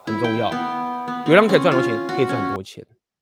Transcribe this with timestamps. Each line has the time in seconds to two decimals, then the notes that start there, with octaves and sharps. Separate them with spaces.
0.07 E4
0.24 G5
0.52 B3
1.08 B3
1.26 C4
1.49 C#4
1.72 F4
2.09 F#4
2.29 C#4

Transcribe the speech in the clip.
很重要。流量可以赚很多钱，可以赚很多钱，